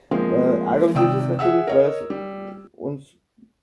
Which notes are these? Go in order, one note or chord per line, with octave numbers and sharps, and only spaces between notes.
F3 G#3 A#3 C4
G#1 C3 D5 G5 D#6 E6
G#4 E5 F#5 E6
A#4 C#5 D#5
G3